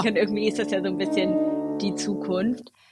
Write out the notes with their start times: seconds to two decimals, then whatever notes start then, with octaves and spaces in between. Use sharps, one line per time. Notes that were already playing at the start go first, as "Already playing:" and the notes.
Already playing: D2 D3 A3
1.03 D#4